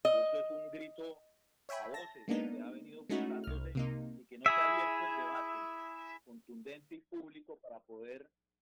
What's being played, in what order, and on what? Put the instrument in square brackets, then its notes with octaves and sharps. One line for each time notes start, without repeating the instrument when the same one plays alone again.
[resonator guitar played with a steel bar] D#5
[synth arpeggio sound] C#5 E5 G5 G#5 B5
A5 A#6
G#3 A#3 B3 D4 D#4
G#3 A3 C#4 D#4 E4 F#4
C2 F6
C3 A#3 D#4
[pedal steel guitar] E4 G#4 E5